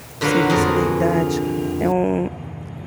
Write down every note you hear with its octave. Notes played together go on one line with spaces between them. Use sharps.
A#2 D3 F#3 B4 F5
F2 G#4 A#4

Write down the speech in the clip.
O serviço à deidade é um,